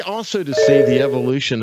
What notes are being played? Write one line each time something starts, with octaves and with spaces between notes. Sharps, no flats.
D#5
A4
C#5
G#4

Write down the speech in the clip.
also to see the evolution